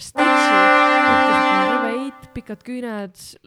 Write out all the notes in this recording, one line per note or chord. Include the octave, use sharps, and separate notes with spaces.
C4 D4